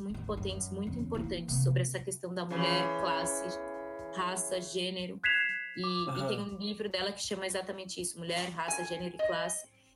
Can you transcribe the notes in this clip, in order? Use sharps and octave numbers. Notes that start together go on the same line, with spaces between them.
A1 D#2
F#2
E2 C#3
E3 A#3
C3 A#3
C#3 E3
F#6 G#6 B6 C7 E7 F7
D6
G#5
D#5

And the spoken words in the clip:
muito potentes, muito importantes sobre essa questão da mulher, classe, raça, gênero. E, e tem um livro dela que chama exatamente isso: Mulher, Raça, Gênero e Classe.